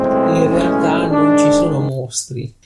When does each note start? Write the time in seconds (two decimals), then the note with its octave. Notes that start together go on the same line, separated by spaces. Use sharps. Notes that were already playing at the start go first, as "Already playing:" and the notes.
Already playing: B1 A2 E3 G#3 C4
0.50 C#4
1.09 G#2 D#3 G#3 D4